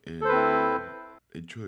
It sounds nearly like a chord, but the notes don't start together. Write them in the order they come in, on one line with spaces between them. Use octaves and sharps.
A4 C5 B4 C4 E4